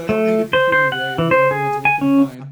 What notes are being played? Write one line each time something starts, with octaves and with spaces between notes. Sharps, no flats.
A3
C5
C5
F#5
E3
C5
G#4
G#5
C#4